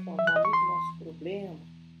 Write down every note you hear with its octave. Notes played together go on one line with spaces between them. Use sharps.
E5
F#6
D#5
C#6
C6